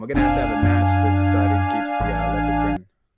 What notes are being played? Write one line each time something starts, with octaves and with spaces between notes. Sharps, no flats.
F#1 B1 C4 D4 F5 G#5
F#2
A1